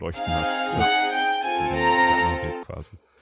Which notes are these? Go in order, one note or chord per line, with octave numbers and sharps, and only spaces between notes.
C4 D#4 G#4 F5
F#5
G5
C4 F4 A4 G#5
A#5